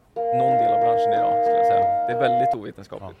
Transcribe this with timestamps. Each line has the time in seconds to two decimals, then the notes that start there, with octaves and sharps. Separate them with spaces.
0.16 A#3
0.48 D#4 A#4
0.81 A#3
1.13 D#4 A#4
1.46 A#3
1.78 D#4 A#4
2.10 A#3